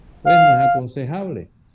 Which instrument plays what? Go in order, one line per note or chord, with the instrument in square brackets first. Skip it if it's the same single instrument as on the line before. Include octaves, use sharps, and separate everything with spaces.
[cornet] F5